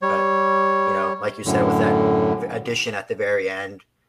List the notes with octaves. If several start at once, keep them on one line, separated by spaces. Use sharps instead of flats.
G3 C#5
F#2 A2 D3